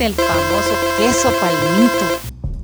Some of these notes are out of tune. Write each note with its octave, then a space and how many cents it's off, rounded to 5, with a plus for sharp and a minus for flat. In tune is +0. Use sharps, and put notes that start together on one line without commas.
E4 +35 C5 +0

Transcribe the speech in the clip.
el famoso queso palmito,